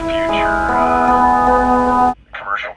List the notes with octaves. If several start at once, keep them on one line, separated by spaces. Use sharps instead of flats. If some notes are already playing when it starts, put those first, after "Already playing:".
Already playing: E4
G#3
B3
B3
B3
B3